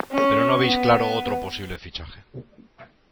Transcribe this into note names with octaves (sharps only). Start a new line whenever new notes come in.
C#4
B3